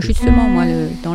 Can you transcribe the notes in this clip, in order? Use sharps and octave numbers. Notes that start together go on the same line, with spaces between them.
B3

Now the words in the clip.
justement, moi, le, dans